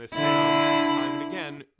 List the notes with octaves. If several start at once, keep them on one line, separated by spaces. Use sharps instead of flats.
D3 E4